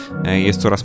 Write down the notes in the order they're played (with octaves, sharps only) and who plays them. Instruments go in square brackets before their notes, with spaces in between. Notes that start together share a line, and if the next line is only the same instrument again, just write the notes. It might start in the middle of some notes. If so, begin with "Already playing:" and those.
Already playing: [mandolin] C#4
[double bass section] F#2 D#3 F#3 B3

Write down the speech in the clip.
jest coraz